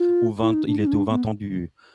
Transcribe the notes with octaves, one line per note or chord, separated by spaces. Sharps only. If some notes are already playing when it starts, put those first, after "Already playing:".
Already playing: F4
E4
D#4
D4
D#4
C#4
D4
B3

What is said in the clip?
Au 20, il était au 20 ans du